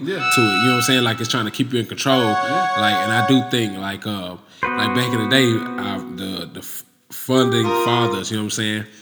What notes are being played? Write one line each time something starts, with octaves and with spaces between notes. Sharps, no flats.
F#5 E6
C#5 F#5 C#6
B3 F#4 B4 C5
G4
F4 A#4 D#6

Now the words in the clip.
Yeah. to it. You know what I'm saying? Like it's trying to keep you in control. Yeah. Like, and I do think like uh like back in the day, uh, the the funding fathers, you know what I'm saying?